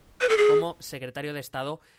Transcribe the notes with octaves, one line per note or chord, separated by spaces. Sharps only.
B4
A4
G#4